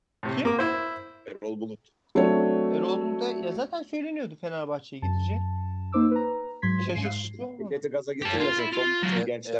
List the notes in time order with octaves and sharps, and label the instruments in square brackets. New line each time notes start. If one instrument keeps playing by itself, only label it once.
[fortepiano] A2 C3
A#3 A#4 D6
E4 C5
[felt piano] F#3 A3 C4 D4 C#5
[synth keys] F#2 A5
A#3 D#4 C5 D6 E6
B4 A#5
G#2 F#3 C6 G#6 B6
G#2 C7
[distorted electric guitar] G4 A5
F4
E4
F4
F#3 F4